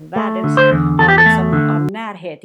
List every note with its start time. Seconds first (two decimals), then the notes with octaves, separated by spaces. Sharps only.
0.16 A3
0.44 D3
0.57 C5
0.71 E2
0.99 E2 A4
1.08 G4
1.18 A4
1.26 A3
1.53 D3